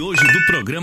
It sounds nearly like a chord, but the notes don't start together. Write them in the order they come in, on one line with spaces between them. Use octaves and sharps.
D#7 F#6 C#7 E7 A6